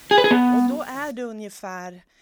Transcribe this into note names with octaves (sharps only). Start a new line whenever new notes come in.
G#4
B4
G#4
B3